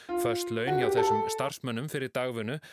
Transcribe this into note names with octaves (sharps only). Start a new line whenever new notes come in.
F4
F#4
G4
A4